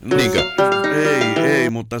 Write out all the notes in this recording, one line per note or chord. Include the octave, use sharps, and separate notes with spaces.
F#3
F5
G3
F5
D#4
G3
F5
E3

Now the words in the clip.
No, Niinkö? Ei, ei, mutta